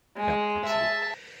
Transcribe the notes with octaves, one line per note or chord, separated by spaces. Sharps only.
G#3
E5 A5